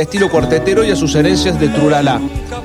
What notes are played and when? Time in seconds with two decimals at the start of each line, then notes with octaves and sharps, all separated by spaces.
0.17 A6
0.36 B2
0.62 D#4
0.76 C#4
1.14 D3
1.29 D2
1.74 C#5
2.03 C#3